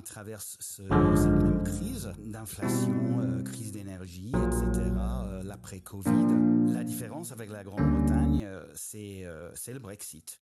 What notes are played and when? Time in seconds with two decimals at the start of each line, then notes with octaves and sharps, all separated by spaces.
0.90 G#1 F#2 D3 F3 G#3
2.62 B2 G3 C4 E4
4.34 A#1 A#2 F#3
6.06 A#2 F3 A#3 D4
7.78 D2 D3 G3 A#3 C#4